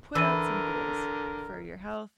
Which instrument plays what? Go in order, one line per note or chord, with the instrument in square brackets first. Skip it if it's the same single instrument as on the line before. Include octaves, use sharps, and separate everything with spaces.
[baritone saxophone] D3 [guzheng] E3 [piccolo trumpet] A#4 [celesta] E6 D#7